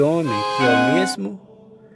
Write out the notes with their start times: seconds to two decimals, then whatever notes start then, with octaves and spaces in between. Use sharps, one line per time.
0.25 G#4 C5
0.60 C4 D4 D#5 F#5 G#5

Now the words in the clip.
homem que, ao mesmo